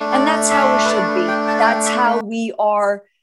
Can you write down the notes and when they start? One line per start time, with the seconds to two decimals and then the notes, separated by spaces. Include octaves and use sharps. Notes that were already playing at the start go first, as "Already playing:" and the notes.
Already playing: A3 D4
0.12 D5
0.51 E5
0.85 B4
0.90 D5
1.28 G5
1.47 A5
1.67 G5
1.86 E5
2.05 A3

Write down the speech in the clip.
And that's how it should be. That's how we are